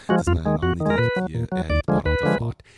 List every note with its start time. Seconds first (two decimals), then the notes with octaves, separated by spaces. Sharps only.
0.09 F3 G#3 F#4
0.27 F2 F4
0.45 D#3 G#3
0.62 F2 F#4
0.80 D#3
0.86 G#3 A#4
0.98 A#2 B4
1.16 F#3
1.35 A#2
1.52 F#3
1.70 D#2 D5
1.88 D3 F3 G#3
2.05 D#2 B4
2.23 D3 F3 G#3
2.40 A#2